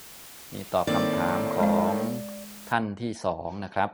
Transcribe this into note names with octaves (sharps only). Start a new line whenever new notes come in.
A2 D#3 A#3 C4 D5
G#3 F5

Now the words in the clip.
นี่ตอบคำถามของท่านที่สองนะครับ